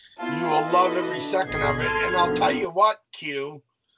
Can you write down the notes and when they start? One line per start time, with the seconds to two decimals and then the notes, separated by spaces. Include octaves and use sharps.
0.19 B3 E4 F4 A5
0.66 E4 F#4 A4 B4 D#5 E5
1.12 D3
1.46 G#1 B2 G#4 D#5 G#6 C7
1.80 A4 A5 C6 F6 G#6
2.16 B2 D3 D#3 F3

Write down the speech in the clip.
You will love every second of it. And I'll tell you what, Q,